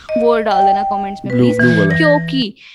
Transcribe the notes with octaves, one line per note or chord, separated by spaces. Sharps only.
D#5
G5
B4
E3
A#6